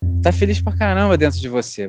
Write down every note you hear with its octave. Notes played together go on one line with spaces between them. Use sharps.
F2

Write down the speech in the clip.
tá feliz pra caramba dentro de você.